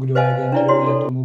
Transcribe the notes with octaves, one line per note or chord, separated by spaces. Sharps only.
B4 C5 D#5 F5 G#5 A5
D4 E4 D5
E4 F#4 C#5 C6
A4 C#5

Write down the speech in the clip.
kdo je generuje, tomu,